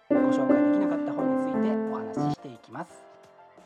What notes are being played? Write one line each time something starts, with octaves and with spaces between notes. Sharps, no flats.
D4
C4
D4
C4
A3
D3